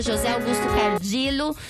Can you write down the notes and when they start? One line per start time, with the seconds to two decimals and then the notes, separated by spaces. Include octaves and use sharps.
0.05 B2 G#3 C#4 C#5
0.26 B3 B4
0.47 G#3 G#4
0.62 F#4
0.68 G#3 G#4